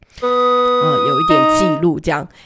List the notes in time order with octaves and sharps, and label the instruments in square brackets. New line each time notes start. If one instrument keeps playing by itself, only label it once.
[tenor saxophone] B3 [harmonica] D#6
[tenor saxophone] D#4